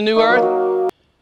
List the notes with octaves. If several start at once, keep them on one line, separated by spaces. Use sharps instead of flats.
D#4
A#3
F#3
A#3
F#3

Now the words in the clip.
new earth?